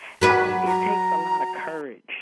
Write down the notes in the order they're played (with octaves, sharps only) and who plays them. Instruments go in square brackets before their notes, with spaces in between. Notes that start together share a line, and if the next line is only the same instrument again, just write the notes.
[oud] F#3 B4 D5
[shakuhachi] A#5